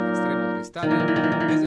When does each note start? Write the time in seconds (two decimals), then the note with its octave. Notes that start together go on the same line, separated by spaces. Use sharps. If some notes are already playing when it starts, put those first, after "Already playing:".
Already playing: A#2 F#3 A#3 D#4 A#4
0.83 A#2 D#3 F#3 A#3 D#4 A#4
0.91 E3
1.00 D#3
1.08 E3
1.16 D#3
1.23 E3
1.32 D#3
1.40 E3
1.48 D#3